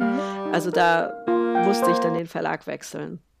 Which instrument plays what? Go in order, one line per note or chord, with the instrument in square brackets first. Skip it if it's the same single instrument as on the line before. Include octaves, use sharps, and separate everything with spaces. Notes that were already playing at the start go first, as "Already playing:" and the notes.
Already playing: [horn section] G3 [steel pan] F5
[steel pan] D5
D#4
A#4
F5
[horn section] A#3 [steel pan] F4
[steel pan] G5
C5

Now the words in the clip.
Mhm. Also da musste ich dann den Verlag wechseln.